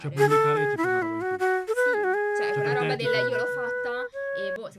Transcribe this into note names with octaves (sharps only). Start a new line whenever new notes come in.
G#4
A4
G#4
E4
F#4
E4
F#4
F#4
A4
B4
G#4
F#4
G#4
B4
B4
C#5